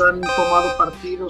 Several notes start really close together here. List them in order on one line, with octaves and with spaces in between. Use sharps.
G5 D#6 C5